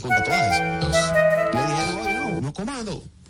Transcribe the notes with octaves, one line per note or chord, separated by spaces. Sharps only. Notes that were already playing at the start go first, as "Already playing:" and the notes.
A2 F#5
F5
E3 G5
G#3 E5
D#5
D#5
A2 E5
G#5
A2 G5
G5
E3